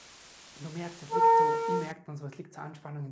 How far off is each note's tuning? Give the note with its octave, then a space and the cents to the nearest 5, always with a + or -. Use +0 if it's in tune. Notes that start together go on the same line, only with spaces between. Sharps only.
A#4 -30